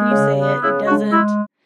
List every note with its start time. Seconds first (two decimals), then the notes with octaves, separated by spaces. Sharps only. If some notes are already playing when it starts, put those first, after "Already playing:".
Already playing: G#3
0.11 C#3
0.37 B3
0.61 C#3 E4
0.86 G#3 D4 F#4
1.12 G#3 E4